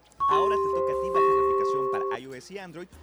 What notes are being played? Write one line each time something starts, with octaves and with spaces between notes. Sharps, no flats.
C#6
G4 C6
C5
G4 C#6